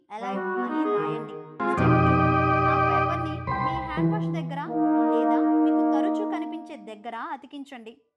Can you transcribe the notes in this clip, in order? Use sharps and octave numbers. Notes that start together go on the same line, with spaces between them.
G3
F#4
B3
D#4
G#4
D#3
G#3 C4 F4
F2 B2 D#4 G4 D5 D#5
C2 C5 G5 B5
E3
A#3 D#4